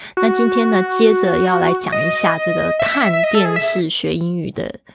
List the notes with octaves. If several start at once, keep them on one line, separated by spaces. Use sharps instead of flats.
F#4
D#5
E5
E5
D#5
A4
G#4
E5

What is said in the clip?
那今天呢，接着要来讲一下这个看电视学英语的、